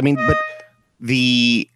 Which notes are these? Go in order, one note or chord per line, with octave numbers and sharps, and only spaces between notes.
D#5